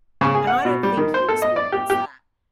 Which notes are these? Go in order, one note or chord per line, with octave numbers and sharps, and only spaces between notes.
C#3
G#4
F#5
B2
G3
D#3
C5
A4
D#5
D5
G4
G4